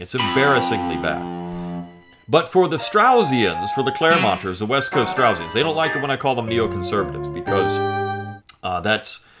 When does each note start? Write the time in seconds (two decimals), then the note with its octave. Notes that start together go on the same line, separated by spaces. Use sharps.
0.20 F2 B5
2.78 D5 F5 A#5
3.02 F#5 G#5
3.33 F5
3.54 G#5
4.11 F#3 G6
4.79 G6
4.93 D#3 F#3 C4 F#5
5.17 D4 G#4 E5 G6
5.40 B5
5.63 G2
5.83 D#4 G4 G#4 A6
6.47 F#2 F4 C#5 C6
6.98 D2 C#5
7.47 G#2 D4 G4 G5 A#5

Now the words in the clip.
It's embarrassingly bad. But for the Straussians, for the Claremonters, the West Coast Straussians, they don't like it when I call them neoconservatives because uh, that's